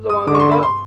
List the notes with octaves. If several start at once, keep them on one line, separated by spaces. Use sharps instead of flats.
D#6
D3 D6
C#6
C6
B5
C6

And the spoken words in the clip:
zamanında